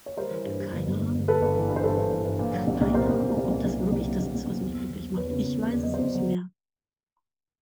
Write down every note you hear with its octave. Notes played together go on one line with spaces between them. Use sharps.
C#5
G3 A#4 C5
E3
G2
G3
G1
G1
G1
G1
G3 A4 B4
G1
E3
G2
C5
G2 A4 B4
G2
E3
G2
A#2
F#3
C2
C2
C2 A#4 C5
C2
C2
C2
C2
C2
F#3
C2
F#3
C2
C2
C2
E2
F#3
E2
F#3
E2 B4 C#5
C#3
E2
C#3
E2 D5
F#3 D#5
C5 D5
E2
F#3